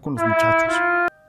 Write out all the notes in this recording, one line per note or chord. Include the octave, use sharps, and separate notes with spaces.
E4
F4